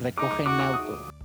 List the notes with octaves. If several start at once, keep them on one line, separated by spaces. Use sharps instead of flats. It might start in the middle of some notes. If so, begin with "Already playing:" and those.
D#4 D6
D6
F#4 D6
D6
D#6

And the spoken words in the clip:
recoge en auto.